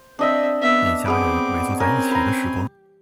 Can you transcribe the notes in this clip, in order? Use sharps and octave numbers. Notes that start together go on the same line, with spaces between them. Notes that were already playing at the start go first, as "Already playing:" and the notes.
C4 D4 D#5 E5 E6
B3 E5
B3 C4 G#4 B5 D6
C4 C#4 A#4 G#5
B4 A#5